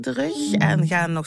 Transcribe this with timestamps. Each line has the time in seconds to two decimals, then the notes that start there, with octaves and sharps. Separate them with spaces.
0.23 G#4
0.35 D4
0.47 G#3
0.58 D#3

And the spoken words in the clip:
de rug en gaan nog